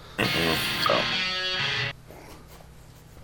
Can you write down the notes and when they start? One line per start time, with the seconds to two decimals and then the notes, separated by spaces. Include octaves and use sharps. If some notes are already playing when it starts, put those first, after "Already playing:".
0.25 F3 D#4
0.88 A#2 D#3
1.12 F#3
1.60 C#3 A3